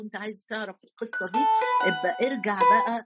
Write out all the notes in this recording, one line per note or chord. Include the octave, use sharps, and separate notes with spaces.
F#6
A4
B4
F#5
B4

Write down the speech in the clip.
أنت عايز تعرف القصة دي ابقى ارجع بقى